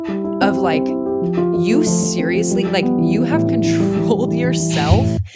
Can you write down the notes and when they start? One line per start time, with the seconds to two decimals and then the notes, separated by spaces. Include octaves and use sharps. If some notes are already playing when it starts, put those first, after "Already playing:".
Already playing: E4
0.08 G3
0.24 E4
0.41 C4
0.57 G4
0.73 C4
0.89 E4
1.06 G4
1.22 F3
1.37 F4
1.54 F4
1.70 A3
1.87 F3
2.02 F3
2.18 C4
2.35 F3
2.51 G3
2.67 G3
2.83 B3
2.98 E3
3.15 B3
3.32 A2
3.47 A2
3.64 E3
3.80 G3
3.96 E3
4.12 E3
4.28 E3
4.44 E3
4.60 E3
4.76 A2
4.92 A2